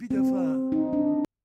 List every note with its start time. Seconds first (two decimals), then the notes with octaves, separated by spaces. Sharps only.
0.11 C4
0.72 D#4
0.93 D4